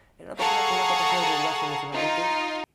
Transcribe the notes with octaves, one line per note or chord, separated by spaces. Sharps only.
G#4 A4 F5 F#5 A#5 C#6
D#4 F4